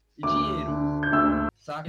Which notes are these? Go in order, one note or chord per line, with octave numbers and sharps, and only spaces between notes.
D2 D6
D3
G6
D2 E6